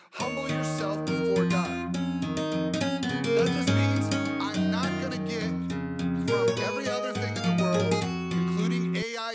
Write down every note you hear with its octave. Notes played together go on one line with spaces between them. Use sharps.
D#2 C#5
D#3
D#2
F2 A#4
F3
F4
F2
F2 C#4
D#3
D#4
F2
D#4
F2 C#4
B3
C#3
A#3
F2
B3
G#2 C#4
D#3
C#4
G#2
F#2 D#4
D#3 F4
F#2
F2
C#3
F2
A#2 A#4
C#5
G#3 B4
G#3 D#5
G#2 F#5
F5
F3
D#5
G#2 G#4
A#4
G#4
F2 F#4
F3
F2